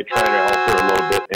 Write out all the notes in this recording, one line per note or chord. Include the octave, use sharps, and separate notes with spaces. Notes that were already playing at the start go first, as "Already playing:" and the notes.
F#4 C5 G#5 E6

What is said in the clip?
tried to help her a little bit